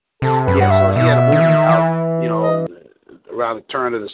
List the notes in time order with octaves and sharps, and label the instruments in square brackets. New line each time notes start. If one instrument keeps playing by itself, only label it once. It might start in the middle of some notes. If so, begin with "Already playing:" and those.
[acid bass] C3 [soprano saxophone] A4
[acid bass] F#2 [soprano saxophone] B4
[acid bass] G2 [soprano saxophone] F#5
[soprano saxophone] E5
[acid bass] B2 [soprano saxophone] E5
[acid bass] D#3
E3
D#3
E3
[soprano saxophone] D#5